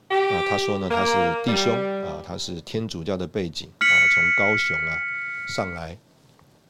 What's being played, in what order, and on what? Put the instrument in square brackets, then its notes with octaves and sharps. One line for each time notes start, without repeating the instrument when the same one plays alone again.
[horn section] G4
A#3
G3
[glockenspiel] F6 B6 C#7 F#7